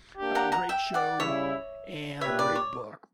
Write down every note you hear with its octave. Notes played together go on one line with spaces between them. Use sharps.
A#3 D4 G4
F#5 A#5
F#5 A#5
E5 G5
D5 F#5
C#3 G3 C#4 E4 C#5 E5
A#2 A#3 D4 G4 B4 C#5 E5
D5
C#5